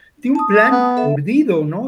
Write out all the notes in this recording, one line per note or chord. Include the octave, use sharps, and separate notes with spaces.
A5 D#6
B3
A4 E5